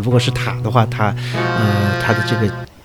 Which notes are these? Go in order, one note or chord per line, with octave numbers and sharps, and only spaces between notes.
B2
F3 G#3 F#4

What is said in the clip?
如果是塔的话，它呃它的这个